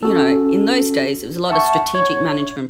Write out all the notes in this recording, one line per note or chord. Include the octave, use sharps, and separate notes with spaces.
C#4 F#4 A4
E5 F#5 A5 C#6
C#5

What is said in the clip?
you know, in those days, it was a lot of strategic management